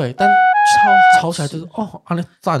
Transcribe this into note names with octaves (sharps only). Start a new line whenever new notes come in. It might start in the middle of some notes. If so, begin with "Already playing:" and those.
F#5
G#5
F#5